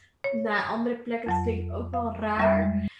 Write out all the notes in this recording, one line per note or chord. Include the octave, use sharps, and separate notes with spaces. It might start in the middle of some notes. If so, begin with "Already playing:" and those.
C#5
F2 F#3 A5
F5
F2 G3 E5
G#3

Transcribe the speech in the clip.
naar andere plekken, dat klinkt ook wel raar.